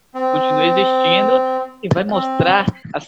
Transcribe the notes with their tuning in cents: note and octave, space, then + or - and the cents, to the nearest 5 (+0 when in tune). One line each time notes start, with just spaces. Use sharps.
C4 -15
C4 +10